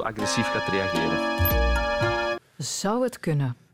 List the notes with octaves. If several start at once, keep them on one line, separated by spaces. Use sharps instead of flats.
C4 A#4 D5 G#5
A#3 C#4 E4
F4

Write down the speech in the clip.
agressief gaat reageren. Zou het kunnen?